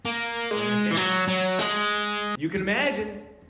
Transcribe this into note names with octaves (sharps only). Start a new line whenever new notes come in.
A#3
G#3
E3
F#3
F#3
G#3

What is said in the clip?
during a famine. You can imagine